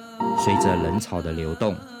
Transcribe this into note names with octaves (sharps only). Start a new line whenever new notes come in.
A#2 G3 A#3 A#5
A#5
A5
A#2 G3 A#3 A#5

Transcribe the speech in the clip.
随着人潮的流动，